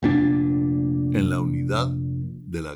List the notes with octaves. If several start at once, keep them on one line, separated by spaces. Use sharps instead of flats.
F1 A#2 D4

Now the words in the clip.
en la unidad de la